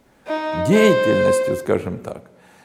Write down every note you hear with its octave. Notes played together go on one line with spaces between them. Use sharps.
D#4
C5